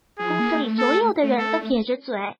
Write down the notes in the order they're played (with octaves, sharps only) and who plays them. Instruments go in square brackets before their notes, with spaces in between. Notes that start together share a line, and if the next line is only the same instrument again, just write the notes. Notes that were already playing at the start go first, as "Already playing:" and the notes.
[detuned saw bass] F3 [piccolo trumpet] G#4
[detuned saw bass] A#3
A3
[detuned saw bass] A#3 [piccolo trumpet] A4
[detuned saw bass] A3
A3
[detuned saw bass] A3 [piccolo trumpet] A4